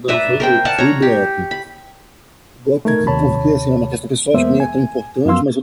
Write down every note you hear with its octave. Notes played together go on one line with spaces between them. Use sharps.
B4 D5 E5 A#5
A#4 C5 G5
D5 F5 F#5 A5
C#5 A#5
G4
B5
A3 D#4 A#4 G#6
D#2 C3 C#5 A5 B5
E2 G#3 A#3 B3 C5 E5
G#5
F#2 F3 B3 F5 C6 E6